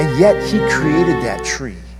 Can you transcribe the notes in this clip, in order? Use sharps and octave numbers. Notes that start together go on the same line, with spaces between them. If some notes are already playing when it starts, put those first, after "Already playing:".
Already playing: G4 A#4
C3 G3 C4
G4 A#4
F#4 A4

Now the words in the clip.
And yet, He created that tree